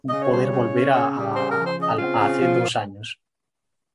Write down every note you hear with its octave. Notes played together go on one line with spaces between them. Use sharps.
C#3 D#5
C#5
G3 C5
C#5
C#3
C#4
C#3
G3
C#3 C5
F3 A#4
C5
C#3
D#5
C4 F4
C#3
F3